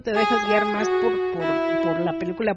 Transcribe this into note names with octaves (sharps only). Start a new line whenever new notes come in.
G#4
G#4
F#4
E4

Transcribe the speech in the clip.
te dejas guiar más por por por la película